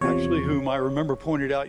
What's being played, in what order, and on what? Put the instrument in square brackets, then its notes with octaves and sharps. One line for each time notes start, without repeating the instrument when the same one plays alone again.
[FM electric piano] E2 C3 F3 C#5